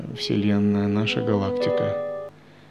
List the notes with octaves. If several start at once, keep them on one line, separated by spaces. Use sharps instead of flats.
G#4
B3
G4 G#4 D5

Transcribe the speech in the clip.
Вселенная, наша галактика.